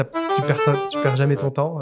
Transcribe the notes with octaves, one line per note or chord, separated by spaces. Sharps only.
E4
G4
D3
A4
G4
D4
G#4
A#3
G2